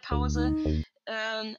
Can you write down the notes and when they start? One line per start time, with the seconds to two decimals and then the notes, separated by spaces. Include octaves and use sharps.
0.11 D2
0.35 D#4
0.65 D#2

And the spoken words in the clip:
Pause ähm,